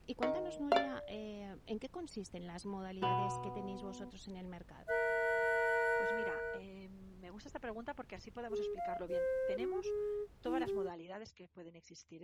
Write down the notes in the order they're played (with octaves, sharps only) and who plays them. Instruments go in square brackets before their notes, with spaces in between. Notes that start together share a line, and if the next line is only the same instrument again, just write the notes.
[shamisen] D#3
D5 F5
[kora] B2 B3
[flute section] A#4 E5 F#6
[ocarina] G#4
F5
C5
F#4
G#4
E4
G4